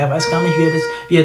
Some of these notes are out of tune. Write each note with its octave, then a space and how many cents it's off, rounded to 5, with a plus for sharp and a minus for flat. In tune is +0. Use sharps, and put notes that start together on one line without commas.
A#4 +25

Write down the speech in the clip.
Er weiß gar nicht, wie er, das, wie er